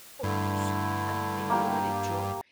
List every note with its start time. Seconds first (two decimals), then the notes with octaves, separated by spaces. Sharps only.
0.23 G2 D3 A3 E4
1.50 A#3 G4